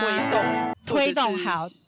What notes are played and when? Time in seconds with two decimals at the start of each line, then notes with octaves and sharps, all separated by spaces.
0.18 A2 C#4
0.31 A3
0.42 E3 B3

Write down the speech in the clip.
推动推动好。